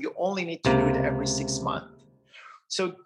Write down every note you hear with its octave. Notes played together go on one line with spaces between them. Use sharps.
C#2 C3 A#3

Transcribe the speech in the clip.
you only need to do it every six months. So